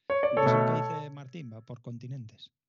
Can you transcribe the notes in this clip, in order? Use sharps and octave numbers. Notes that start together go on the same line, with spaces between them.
C#5
D5
A4 C#5
B2 A3